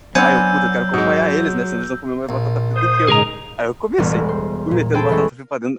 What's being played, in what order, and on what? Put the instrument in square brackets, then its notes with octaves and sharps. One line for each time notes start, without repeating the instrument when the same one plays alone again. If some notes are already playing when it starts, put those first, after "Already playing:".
[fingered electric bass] F#3 [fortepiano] B3 C4 D4 [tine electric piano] F#5 G#5 [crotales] E6 G6
[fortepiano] G#2 G#3 [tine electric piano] F#4
[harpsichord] A#1
[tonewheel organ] C5 [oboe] D#6
[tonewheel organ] G#2 C#3 G#3 [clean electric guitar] G#4 A#4 A#5
[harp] E1 A1 G3 B3
G#3
C5
A#2
G#4 A4 C5 G5 A5 B5
E3 G#3 A3 C#4